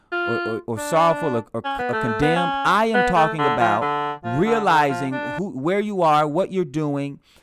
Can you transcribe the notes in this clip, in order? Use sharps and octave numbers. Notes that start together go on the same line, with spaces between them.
F4
D4
C#4
B3
A3
A3
B3
C#4
B3
A3
D3
F3
D3
F3
D3
D3
F3
D4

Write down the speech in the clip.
or, or, or sorrowful or, or, or condemned. I am talking about realizing who where you are, what you're doing,